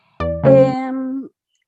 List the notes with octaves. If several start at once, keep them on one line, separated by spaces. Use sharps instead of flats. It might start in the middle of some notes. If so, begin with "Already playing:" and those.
E2 D5
C#3 F#3 A3 C#4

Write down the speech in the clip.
Em,